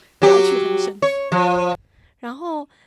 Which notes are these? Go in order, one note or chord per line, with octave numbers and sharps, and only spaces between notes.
F#3 G4
C#5
F3